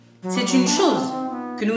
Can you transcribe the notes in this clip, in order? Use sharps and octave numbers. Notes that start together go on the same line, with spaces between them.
F#3
G3
F#3
D4
E4
D4
C4
C4
B3